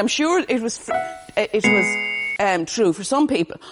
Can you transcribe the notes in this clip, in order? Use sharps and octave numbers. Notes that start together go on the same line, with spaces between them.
E5 F#5
G#3 B3 C7 C#7 F7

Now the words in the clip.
I'm sure it was, fr- it was um, true for some people.